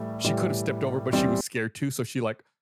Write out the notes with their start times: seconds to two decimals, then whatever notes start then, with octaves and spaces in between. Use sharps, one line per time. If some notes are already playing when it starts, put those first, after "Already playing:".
Already playing: A2 E3 G3 A3
0.25 A2 E3 G3
1.13 E2 E3 G3 C4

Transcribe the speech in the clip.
she could have stepped over, but she was scared too, so she like